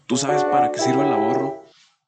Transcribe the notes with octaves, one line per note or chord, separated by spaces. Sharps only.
C#3
C#3 D4 F#4
D2
D2
F#2 E4 G4
F#3
C#3
F#2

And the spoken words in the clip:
¿Tú sabes para qué sirve el ahorro?